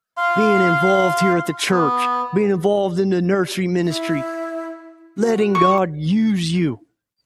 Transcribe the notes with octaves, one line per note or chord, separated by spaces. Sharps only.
F5 C6
B3
E4
F#4
C#6